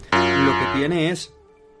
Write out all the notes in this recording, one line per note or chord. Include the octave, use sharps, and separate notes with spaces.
F#2 F4